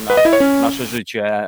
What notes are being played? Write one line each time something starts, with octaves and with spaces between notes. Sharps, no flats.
B4
D#5
E4
C#5
C#4